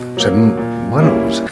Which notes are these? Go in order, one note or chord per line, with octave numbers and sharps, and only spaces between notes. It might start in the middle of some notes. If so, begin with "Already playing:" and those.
Already playing: B2
F#3 A#3
A#2
G3 A#3 C#4 E4